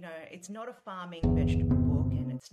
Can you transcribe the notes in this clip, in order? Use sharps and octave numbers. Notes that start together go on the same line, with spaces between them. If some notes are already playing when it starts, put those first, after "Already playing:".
G1 E2
C3 B3 C4